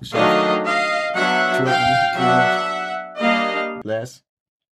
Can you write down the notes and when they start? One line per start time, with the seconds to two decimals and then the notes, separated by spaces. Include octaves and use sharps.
0.15 D#3 F#3 A3 D4 D#5 F5
0.66 D#5 F5
1.17 F#3 B3 D4 E5 F#5
1.68 F5 G5
2.19 F#3 B3 D4 E5 F#5
3.21 G3 A#3 D4 D#5 F5